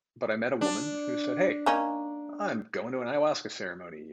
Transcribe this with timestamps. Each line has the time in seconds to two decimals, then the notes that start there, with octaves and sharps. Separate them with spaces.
0.61 D4
1.66 A#3 C#4 D#4